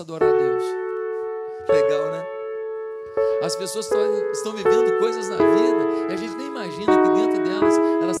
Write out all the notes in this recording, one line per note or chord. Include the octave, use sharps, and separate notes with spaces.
F#4 A4
A4 C#5
A4 C#5
G#4 B4
F#4 A4
E4 G#4
D#4 F#4
E4 G#4